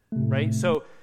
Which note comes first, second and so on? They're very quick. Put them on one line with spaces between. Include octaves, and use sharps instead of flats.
A3 C3 A2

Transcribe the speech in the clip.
Right? So